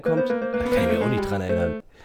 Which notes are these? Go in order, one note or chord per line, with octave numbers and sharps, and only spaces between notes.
A#3 B4
B3 C5
A#3 B4
A#3 C5
A#3 B4
B3
B4
A#3 C5
A3
G#3
G3
A3 C5
C5